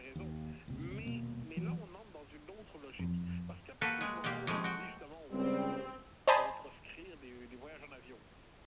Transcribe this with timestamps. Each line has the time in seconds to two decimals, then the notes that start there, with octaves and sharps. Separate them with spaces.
0.15 D#2
0.68 D#1 C#2 C3
1.05 D#1 F2 B2 A#3
1.57 D#1 E3 F#3
3.00 F2
3.81 A#3 F#4 A4 B4 G5
4.01 G#3
4.24 B2 A#3 G4
4.47 F2 G#3 A3
4.64 F#4 G5
5.32 C#2 G3 C4
6.28 C5 D5 D#5 G#5 A5 B5